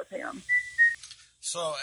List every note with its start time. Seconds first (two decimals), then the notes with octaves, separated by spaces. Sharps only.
0.49 B6
0.78 A#6